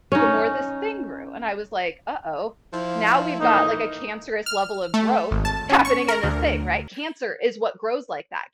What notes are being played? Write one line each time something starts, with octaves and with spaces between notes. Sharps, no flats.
C#4 D#4
F3 E4
A2 E3 A#3 D#4
F6
A3
G#1
A5
C#4
C#6
A#4
D2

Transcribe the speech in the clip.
the more this thing grew. And I was like, uh-oh. Now we've got like a cancerous level of growth happening in this thing, right? Cancer is what grows like that.